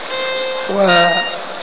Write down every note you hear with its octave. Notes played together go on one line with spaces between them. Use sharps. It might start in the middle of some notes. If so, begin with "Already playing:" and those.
C5
A#5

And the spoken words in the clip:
و